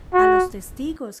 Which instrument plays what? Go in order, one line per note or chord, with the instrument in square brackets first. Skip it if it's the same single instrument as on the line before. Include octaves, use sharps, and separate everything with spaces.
[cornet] F#4